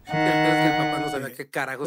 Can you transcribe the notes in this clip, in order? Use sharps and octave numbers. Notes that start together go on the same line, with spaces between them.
D#3 F#5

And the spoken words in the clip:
El pedo es que el papá no sabía qué carajos.